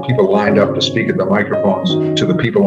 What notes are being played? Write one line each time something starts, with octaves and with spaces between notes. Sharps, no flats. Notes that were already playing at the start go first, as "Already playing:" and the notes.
Already playing: C#3 C#5 F5 G#5
D#5
G#1 F#2 C#3 C#5
C5
D#5
F#2 D#3 F#3